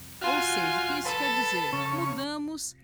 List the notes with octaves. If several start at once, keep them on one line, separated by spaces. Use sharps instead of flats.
F4 F#4 G#5 F6
A4 B4 A5
C#3 C#4 C#6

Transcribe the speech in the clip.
ou seja, o que isso quer dizer? Mudamos